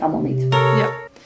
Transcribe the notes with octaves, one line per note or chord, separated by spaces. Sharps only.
C3
A4 A#4 C#5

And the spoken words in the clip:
allemaal niet? Ja,